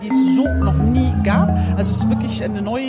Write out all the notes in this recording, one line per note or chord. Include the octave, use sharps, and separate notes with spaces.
C4
C4
D#2
D3
F2
F2
G#3
F3
F2
F#3
A#2
A3